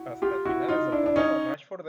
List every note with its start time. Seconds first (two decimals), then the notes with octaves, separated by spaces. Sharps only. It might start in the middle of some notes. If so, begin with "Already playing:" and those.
Already playing: E4 F#4
0.22 F4 G4
0.45 E4 F#4
0.68 D#4 F4
0.92 D4 E4
1.06 D4
1.16 C#4 D#4